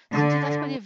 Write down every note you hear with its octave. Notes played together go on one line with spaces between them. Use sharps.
D3